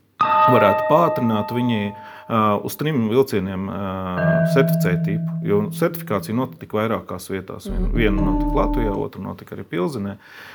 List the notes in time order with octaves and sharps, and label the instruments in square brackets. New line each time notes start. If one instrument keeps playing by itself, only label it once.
[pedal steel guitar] D#5 A5 D#6
[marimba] D#3 E3
[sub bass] D#1
[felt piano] D#3
D4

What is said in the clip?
varētu pātrināt, viņi uh, uz trim vilcieniem uh, certificēja tipu. Jo certifikācija notika vairākās vietās. Mm. Viena notika Latvijā, otra notika arī Pilsenē.